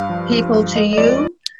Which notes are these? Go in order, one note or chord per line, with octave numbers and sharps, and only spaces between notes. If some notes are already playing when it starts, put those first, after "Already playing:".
Already playing: G2 F5
F3
F3
G2
G#3 D#5
D#5
F2 D5